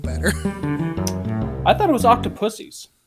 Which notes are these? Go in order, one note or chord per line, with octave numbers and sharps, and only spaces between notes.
D#2
G3
D3
E3
F#2
A2
C2
F#2
F#1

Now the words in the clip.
better. I thought it was octopussies.